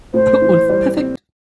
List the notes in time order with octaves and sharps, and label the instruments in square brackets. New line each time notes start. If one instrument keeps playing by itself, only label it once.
[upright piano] A2 [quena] C5
[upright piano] E3
G3
C4